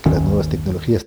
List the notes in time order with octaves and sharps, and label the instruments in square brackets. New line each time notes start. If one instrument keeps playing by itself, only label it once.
[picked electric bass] G#1 D#2 D#3 C#4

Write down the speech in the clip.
que las nuevas tecnologías